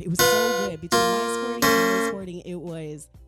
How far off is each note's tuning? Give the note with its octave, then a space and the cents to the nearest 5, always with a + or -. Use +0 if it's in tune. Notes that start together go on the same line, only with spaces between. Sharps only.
F4 +0 B4 +0 F#5 -45
A#3 +0 F4 +0
A#3 -40 C#4 +0 C5 +5